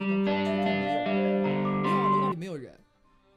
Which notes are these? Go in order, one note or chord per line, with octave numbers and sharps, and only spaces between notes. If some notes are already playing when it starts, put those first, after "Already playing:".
Already playing: G3 A#5
D4 D5
E5
F5
D4 E5
F5
D5
G3 E5
C5
D5
D3 A#5
D6
G3 C6
C6